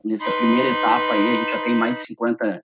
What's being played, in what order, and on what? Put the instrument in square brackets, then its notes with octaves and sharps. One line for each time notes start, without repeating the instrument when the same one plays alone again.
[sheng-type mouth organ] D#4 B5 [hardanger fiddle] B4 C6